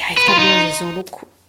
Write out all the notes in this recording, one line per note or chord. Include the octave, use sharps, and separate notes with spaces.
B4
F4
D#4